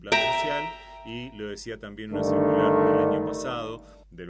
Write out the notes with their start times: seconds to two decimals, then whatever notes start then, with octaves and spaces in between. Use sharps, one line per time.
0.12 E5 G5 A#5
2.12 G2 D3 D#3 A3